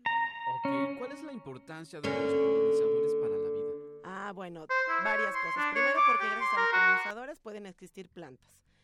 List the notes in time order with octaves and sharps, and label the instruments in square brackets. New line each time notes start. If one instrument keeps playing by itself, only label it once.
[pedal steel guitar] A#5
C#4
[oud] D3 A#3 C#4
[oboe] C5
E4
C#5
C6
D4
C#5
D6
G4
C6
A#4
F#4